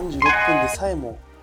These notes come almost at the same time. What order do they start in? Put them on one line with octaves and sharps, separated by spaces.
C6 G#5 F#5 D#5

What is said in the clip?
36分でさえも